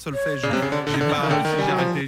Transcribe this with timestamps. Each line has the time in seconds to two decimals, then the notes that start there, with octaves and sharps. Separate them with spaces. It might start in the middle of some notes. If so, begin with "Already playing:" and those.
0.14 C#5
0.42 C#3 D5
0.53 C3
0.58 C#3 C#5
0.72 D3 D5
0.87 D3
1.01 D3 D5
1.23 D#3
1.31 D3 G5
1.45 D#3
1.59 G3 G#5
1.68 F#3
1.79 F3